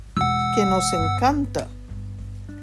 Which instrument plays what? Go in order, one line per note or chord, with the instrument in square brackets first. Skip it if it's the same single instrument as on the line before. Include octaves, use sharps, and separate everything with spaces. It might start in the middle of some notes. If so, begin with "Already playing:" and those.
[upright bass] E1 [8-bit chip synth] F#5 E6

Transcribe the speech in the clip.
que nos encanta.